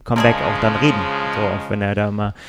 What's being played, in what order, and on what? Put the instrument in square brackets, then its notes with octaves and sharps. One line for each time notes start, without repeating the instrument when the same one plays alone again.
[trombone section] C#3 G#3 [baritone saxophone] F3 [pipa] A#3 D4 G#4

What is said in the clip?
Comeback auch dann reden. So, auch wenn er da mal